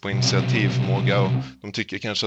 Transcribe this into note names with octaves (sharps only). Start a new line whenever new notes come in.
B1 C3